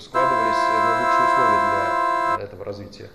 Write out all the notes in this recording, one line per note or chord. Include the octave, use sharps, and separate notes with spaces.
E4 F4 C5 E6